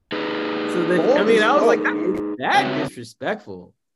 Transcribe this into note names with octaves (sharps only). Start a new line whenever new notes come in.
D#4 G#4 B4
C#3 C4 F#4 B4 C#5 E5